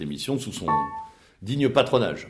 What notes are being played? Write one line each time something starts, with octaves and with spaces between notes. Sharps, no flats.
A5 C#6